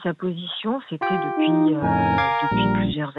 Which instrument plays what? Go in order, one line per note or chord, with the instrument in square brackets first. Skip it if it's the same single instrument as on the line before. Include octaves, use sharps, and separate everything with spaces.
[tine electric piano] F4 G4 G5
[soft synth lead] D#4
[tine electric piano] F2 A2 D#4 [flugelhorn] A#4 [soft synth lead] G#5
[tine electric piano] F5 D6 G#6
[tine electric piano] A#1 A#2 [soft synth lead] G3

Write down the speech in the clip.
sa position, c'était depuis euh, depuis plusieurs